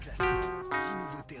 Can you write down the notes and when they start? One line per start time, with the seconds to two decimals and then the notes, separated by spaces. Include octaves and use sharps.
0.20 F3 F#4 G4
0.71 C#3 D#4